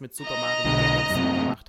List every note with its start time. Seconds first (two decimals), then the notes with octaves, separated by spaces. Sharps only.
0.23 D#5 A#5
0.64 B1 D3
1.10 F#2 C3